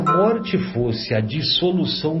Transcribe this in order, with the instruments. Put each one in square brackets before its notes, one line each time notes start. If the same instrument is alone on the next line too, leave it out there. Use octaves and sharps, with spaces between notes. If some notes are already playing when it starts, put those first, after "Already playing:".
[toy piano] E4 A4 C5 C6 E6